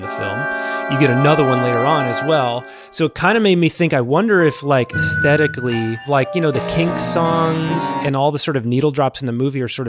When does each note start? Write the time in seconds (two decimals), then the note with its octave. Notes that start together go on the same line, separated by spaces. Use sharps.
0.01 F#3 G#3 A3 C#4 G4
4.40 B4 C6
4.93 F#2 A2 D#3 F#6
5.70 G5 A6 F7
6.18 D5
6.54 F3 G#4 A#4 D#5
6.87 A#1 B2 D#4
7.26 G2 C#3 C4 G4 D6
7.68 D3 G3 C#4 F4 A#5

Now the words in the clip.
the film. You get another one later on as well. So it kind of made me think, I wonder if, like, aesthetically, like, you know, the kink songs and all the sort of needle drops in the movie are sort